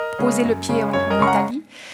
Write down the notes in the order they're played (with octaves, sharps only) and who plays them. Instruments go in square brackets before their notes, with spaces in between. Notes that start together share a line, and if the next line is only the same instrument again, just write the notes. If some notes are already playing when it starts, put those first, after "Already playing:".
Already playing: [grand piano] A#4 D#5
C#3 G#3 C#4
F#2
C#3 G#3 C#4
F#2 C#5
A#4 D#5
C#3 G#3 C#4 C#6
F#5 A#5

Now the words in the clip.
posé le pied en, Italie.